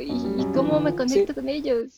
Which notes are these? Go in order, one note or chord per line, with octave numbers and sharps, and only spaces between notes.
F#2
G3
F#2
E3
D3
F3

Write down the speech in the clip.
¿Y, cómo me conecto con ellos?